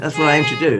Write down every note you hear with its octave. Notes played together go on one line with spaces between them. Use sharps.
G#4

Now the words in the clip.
That's what I aim to do.